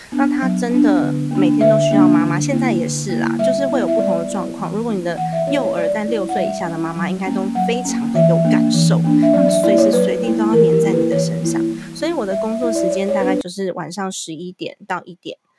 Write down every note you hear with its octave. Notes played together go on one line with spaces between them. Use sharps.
B3 D4
F#3
B3 D4
D3
A#3 D4
D3 E5
A#3 D4
D3
A#3 E4
D3
A#3 E4
G3 E5
B3 E4
E5
G3 D5
B3 E4
E3
A#3 C#4 E4
E3 F#5
E5
A#3 C#4 E4 C#5
C#5
G3 D5
C#4 E4
F#5
G3 E5
C#4 E4
F#3
A#3 C#4
F#3 F#5
A#3 C#4
E3 E5
A#3 D4
E3
A#3 D4
E5
F#3 D5
E5
A#3 E4 D5
C#5
F#3 B4
A#3 E4
E3 A#4
G4
A#3 E4
B4
E3 C#5
A#3 E4
G3
C#4 E4
G3 E5
E5
C#4 E4 E5
D5
G3 C#5
C#5
B3 D4 B4